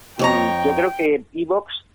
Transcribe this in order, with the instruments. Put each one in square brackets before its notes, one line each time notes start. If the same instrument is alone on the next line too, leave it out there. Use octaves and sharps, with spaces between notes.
[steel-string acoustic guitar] F2 C#5 A#5 [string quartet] G5